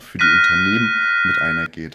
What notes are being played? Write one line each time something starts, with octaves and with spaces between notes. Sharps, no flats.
F6 F#6 A#6 B6 D#7